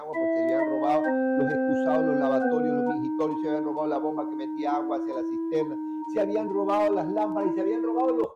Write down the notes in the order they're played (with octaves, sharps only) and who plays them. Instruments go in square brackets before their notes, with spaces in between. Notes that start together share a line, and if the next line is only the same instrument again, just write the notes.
[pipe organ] E4 E5
D#4 D#5
C4 C5
C4 C5
B3 B4
D#4
D#4
D#4
E4
E4
D#4
D#4
D#4
E4